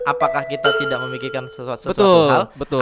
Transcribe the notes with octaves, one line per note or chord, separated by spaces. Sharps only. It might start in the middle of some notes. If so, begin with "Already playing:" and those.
Already playing: B4
E5
A4 F6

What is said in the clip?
Apakah kita tidak memikirkan sesuatu, sesuatu Betul, hal betul.